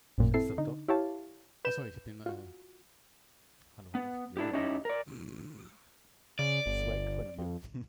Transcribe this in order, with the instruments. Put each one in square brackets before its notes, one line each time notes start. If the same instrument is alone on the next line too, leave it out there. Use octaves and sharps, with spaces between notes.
[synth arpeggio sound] A1 F#2 A#2
C4 E4 A4 C7
D3 D#4
E4 G4 C#5 F5 A5
B4 G6 E7
F4 F#4
[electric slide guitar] B3
D4 E4 G4
C#4 D#4 E4 G4 D#5
A#4 D5
[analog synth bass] C#3 [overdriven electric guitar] D5
[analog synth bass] G1
F2